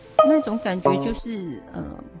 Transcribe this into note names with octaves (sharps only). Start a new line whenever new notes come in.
D#5
C#3